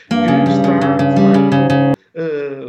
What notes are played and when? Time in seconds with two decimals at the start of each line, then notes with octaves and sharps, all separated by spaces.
0.10 G2 A#3
0.28 C#3
0.46 G3
0.64 C#3
0.81 C#3
0.99 C#3
1.16 G3
1.34 C#3
1.52 G#2 C#3
1.70 C#3